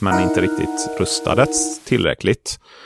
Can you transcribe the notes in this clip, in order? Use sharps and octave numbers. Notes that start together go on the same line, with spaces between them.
D#4 E4 A#4 F#5